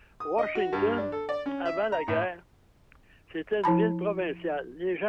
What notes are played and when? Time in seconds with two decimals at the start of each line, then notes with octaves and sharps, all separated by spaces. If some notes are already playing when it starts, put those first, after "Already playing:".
0.20 D#6
0.38 D#5
0.55 F#4
0.73 G2
0.98 D4
1.12 A4
1.29 D5
1.46 C#4
1.65 E5
1.92 A#5
2.08 A2
3.64 F3 E4 A5 B5